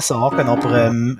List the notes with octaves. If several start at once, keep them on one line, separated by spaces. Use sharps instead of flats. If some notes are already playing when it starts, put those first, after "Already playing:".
D#5
C#3 A#3 D#5 F#5
D3 G#4 G5
G#2